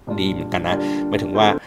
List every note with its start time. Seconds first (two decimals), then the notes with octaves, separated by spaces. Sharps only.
0.07 A#2 G3 D4 F4
0.71 D3 G3 A#3 D4 F4
1.34 D3 A3 C4 F4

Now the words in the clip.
ดีเหมือนกันนะหมายถึงว่า